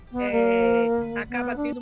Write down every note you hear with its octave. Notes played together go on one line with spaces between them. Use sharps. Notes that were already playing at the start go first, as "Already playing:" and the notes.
B3
A#3
B3
D4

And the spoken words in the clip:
é, acaba tendo